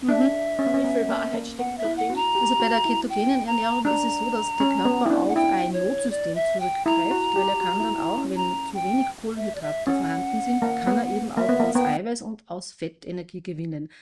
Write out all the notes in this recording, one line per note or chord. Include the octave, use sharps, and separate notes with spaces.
D4 E5
C#4
B3
C#4
B3
A#3
A#3
B3 F#5
E5
E4
F#5
F#4
A#5
G4
F#4
E4
G5
A#5
D4 A#5
C#4
B3
E4
D4
F#5
E4 G5
C#5
D5
E5
G5
E4 A#5
F#4
G4
F#4
E4
E4
C#4
A#5
G5
E5
D5
E5
C#4 F#5
A#3
B3
A#3 E5
B3
A#3
B3 G5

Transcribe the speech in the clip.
Mhm. Wie viel Wahrheit steckt da drin? Also bei der ketogenen Ernährung ist es so, dass der Körper auf ein Notsystem zurückgreift, weil er kann dann auch, wenn zu wenig Kohlenhydrate vorhanden sind, kann er eben auch aus Eiweiß und aus Fett Energie gewinnen.